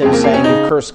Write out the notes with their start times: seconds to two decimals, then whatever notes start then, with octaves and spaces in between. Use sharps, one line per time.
0.02 F2 C#3 G#3
0.13 A#3
0.24 A#3
0.34 C#4
0.44 C#3 D#4